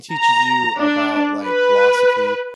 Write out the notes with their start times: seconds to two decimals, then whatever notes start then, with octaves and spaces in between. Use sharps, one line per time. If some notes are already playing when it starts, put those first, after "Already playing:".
0.15 A#5
0.79 D4
1.44 B4